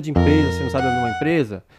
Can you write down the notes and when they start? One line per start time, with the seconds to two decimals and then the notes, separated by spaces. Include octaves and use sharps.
0.16 F2 A#4
0.78 F#5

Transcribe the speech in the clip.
de empresa, você não sabe abrir uma empresa,